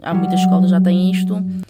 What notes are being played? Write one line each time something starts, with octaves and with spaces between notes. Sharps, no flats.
F#3 G3